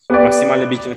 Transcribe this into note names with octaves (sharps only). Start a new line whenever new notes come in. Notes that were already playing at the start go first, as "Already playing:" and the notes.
B3 G4 B4 D5